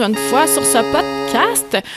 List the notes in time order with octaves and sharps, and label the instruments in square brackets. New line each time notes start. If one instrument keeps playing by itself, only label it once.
[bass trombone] C#3 [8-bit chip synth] G#4 A#5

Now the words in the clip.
une fois sur ce podcast.